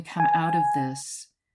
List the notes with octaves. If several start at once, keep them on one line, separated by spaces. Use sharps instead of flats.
G#5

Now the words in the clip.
to come out of this